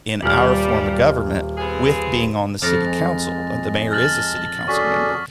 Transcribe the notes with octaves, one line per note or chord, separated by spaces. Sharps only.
D#1 G3 F6
B3 C4 G#4
F2 A5 D#6 F6 A6 A#6
G#3
A5 F6 A6 F#7
C#4 F#4 G#4 A4 D5 C#6 B6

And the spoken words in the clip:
in our form of government with being on the city council. Uh, The mayor is a city council member.